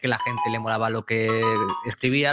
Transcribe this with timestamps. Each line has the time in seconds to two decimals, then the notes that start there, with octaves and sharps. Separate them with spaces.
0.20 B5
0.29 C#6
0.37 G#5 B5
1.28 C#6 E6
1.42 B5 D#6
1.56 B5 D#6
1.69 A#5 C#6